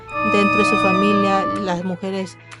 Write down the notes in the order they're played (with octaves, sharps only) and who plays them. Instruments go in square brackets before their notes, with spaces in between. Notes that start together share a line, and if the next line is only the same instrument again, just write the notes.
[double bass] A#1 D#4 [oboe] D5 [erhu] D#6